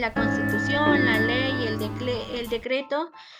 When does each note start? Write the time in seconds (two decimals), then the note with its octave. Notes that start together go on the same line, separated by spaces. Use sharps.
0.16 A1 G#2 C#4 G#6 A6
0.86 A2 G3 D4 F4